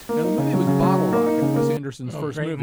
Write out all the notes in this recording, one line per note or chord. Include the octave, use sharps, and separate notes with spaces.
A#3
D#4
C#3
F#3
C#3
F#3
D#4
A#3
D#4
C#3
A#3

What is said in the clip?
Now, the movie was Bottle Rocket, Wes Anderson's Oh, first movie.